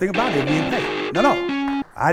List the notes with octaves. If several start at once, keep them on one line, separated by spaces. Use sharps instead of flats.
D#4 G4 G#4 A#4 D5 E5
F#3 C4 D4 F4 C5 D5
D#4 F#4 G#4 A#4
F4
C#4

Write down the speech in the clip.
thing about it, we didn't pay. No, no, I